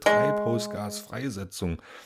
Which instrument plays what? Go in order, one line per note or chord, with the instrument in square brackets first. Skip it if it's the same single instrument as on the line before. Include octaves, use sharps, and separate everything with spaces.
[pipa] G#3